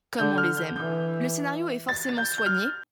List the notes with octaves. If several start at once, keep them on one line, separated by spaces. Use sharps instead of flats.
D3 G6
F6
G6
E3 G6
A6
A6
G6
G6
F6